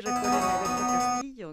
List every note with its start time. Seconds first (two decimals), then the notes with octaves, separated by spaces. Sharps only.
0.06 B3
0.16 E4
0.24 B3 D#4
0.32 C#4 E4
0.42 D#4 F#4
0.65 B3 D#4
0.77 B3
0.89 B3
1.00 B3